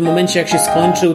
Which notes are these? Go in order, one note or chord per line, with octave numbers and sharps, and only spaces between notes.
G#3 D#5 G5
G#3
G#3 F5 G#5
D#5 G5
G2
F5 G#5